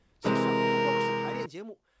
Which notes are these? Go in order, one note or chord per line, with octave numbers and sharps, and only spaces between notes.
C3 E3 G#3 C4 A#4